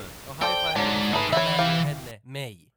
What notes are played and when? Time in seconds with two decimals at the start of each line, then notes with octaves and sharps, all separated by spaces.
0.42 A4 C5 D5 G5
0.76 G#2 F#3 D4
1.13 A3 D#4 G#4 B4
1.32 E3 C#5 E5 B5
1.59 E4 G4 F5